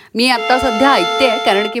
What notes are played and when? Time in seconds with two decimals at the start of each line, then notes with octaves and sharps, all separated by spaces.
0.36 A4 F5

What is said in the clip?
मी आत्ता सध्या ऐकते कारण की